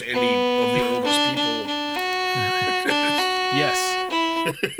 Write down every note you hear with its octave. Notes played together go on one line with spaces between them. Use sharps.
B3
D4
D4
D4
F#4
D4
F#4
E4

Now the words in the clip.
any of the oldest people. Yes.